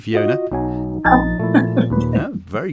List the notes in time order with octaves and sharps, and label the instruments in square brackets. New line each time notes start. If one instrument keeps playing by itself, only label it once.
[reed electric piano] F4 F#4 D#5
[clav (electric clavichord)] B1 F#3 G#5 [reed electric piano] D#4
[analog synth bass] A#1 [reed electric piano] F3 A6 [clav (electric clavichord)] D#4
[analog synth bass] A#2 [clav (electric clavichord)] A3 E4
[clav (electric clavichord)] D#2 B4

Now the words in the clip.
Fiona. Yeah, very